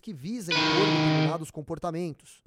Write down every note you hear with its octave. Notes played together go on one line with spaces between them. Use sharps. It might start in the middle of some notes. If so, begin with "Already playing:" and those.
D#3 B4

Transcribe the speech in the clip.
que visa impor determinados comportamentos.